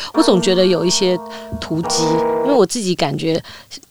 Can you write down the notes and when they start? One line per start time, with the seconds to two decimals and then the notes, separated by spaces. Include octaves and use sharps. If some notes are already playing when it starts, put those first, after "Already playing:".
0.14 A3 A#3
1.83 D#3 E3 A#3 A#5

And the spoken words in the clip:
我总觉得有一些突击，因为我自己感觉。